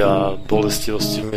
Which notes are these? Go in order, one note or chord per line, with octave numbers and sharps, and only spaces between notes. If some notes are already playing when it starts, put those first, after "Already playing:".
C3 D#3 G#3
C3 D#3 G#3
C3 D#3 G#3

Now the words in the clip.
a bolestivosti v